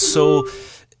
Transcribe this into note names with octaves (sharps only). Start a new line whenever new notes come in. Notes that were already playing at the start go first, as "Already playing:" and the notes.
G4
D#4
G4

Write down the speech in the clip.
So